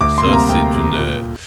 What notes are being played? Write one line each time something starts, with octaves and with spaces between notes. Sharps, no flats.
D2 D6
C6
C3 G3 A#3
A#5
D2 G5
C3 G3 A#3
A#2